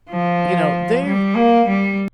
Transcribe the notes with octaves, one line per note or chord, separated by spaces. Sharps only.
F3
G3
A#3
G3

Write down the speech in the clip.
you know, they